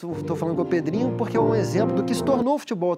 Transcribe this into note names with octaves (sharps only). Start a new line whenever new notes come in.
G2 D3 F3 A#4
A4
C3 G3 D4 F4
A#2 F3 A#3 D4
A#2 G3 D4 A#4
C3 F3 C4 F4
F2 E3 A3 C4 A#4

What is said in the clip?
tô falando com o Pedrinho porque é um exemplo do que se tornou o futebol.